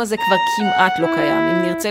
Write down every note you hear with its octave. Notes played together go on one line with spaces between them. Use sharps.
A#5
F#5
E4